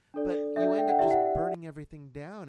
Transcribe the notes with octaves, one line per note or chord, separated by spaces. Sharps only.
D4 A4 D5
D4 A4 D5 E5
G5
F#5
E4 G4 D5 E5
F#5